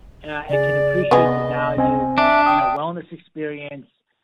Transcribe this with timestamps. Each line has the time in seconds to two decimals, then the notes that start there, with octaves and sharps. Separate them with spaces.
0.50 C#3 G#4 D5
1.11 C3 B3 G#4 D#5
1.77 C2 C4 G#5
2.18 D4 E5
2.46 G5 D#6